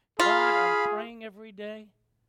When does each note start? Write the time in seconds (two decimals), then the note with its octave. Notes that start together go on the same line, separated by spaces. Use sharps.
0.20 F4 G#4 F5 B5